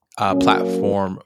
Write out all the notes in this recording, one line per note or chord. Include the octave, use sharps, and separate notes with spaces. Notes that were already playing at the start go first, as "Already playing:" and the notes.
A#2 F#3 A#3 C#4